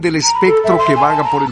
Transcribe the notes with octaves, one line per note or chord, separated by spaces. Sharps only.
A#5
B5
A4
E5
C6
G#5
A5
A#5